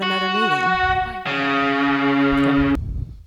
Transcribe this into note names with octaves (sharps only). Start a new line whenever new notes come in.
F#4
C#3